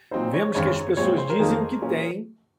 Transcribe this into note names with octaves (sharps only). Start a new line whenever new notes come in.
A#2 F#3 C4 D#4 C5
C#5
G#1 F#2 D#3 G#3 C4 C#5
A#2 F3 G#3 C4 C#5
C5
A#4
F2 D#3 A#3 D#4 G#4
A#2 F#3 C#4